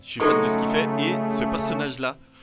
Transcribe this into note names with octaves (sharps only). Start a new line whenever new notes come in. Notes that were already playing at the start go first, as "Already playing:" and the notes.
C#3 F#3 G#3 A3 D#4 A4 C#6